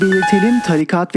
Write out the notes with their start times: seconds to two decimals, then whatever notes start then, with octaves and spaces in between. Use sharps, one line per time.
0.02 F#6
0.12 A6
0.22 G#5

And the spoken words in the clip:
belirtelim tarikat